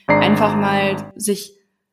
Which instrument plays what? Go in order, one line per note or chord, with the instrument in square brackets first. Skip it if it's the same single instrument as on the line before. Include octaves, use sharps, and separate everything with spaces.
[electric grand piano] G#1 G#3 D4 D5 A#5 C7